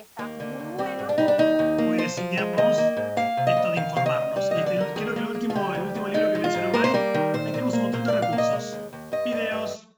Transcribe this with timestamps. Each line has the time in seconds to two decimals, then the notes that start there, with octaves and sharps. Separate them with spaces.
0.19 D#2 A#3
0.40 D3
0.59 D#2
0.78 G3 C4
0.99 G#2
1.09 D4
1.18 G3 D#4
1.28 D4
1.38 D#2 D#4
1.59 D#2
1.78 A#3
1.98 F3 C5
2.17 F3
2.37 G#3
2.58 D#3 D#5
2.78 A#3
2.97 G#2
3.17 A#3 F5
3.37 C3
3.47 D#5
3.57 D2
3.76 D#3 F5
3.96 C3 F5
4.06 D#5
4.16 D2
4.36 G3 D5
4.51 D3 D#5
4.66 D5
4.76 D3 A#4
4.96 D#3 G#4
5.16 A#3
5.35 A#3
5.50 F4
5.55 D3 G4
5.75 D2
5.95 D2
6.14 G#3 D#4
6.35 G#3
6.44 F4
6.54 G#2
6.74 A#3 A#4
6.84 C5
6.94 G3 A#4
7.14 D#3
7.34 A#2 C5
7.54 A#2
7.73 A#3
7.93 A#2 C5
8.08 A#2 D5
8.22 F5
8.33 A#3
8.38 D#5
8.53 G#3
8.72 D#2
8.93 D#2
9.12 G2 D#5
9.32 G2
9.51 G2